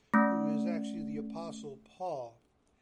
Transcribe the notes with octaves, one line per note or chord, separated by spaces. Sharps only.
A3 C#4